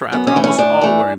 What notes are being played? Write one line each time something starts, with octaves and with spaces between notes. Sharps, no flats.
F#2 B3
C#4
E3 A3
C#4
A2 D4
E3 A3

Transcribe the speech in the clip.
right, they're almost all wearing